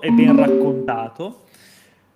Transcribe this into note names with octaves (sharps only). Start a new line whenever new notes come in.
A#3
C4
C#4
C#5
G4